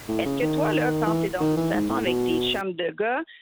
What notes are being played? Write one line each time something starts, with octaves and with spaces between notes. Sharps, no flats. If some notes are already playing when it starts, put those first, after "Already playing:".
A2
C#3
D#3
E3
D#3
E3
G#2
A2
B2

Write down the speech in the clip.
Est-ce que toi, là, quand tu es dans une situation avec tes chums de gars,